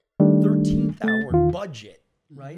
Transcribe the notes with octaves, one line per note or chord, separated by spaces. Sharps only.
D#3 G3 A3 D4
A3 A6
E2 D#3 F4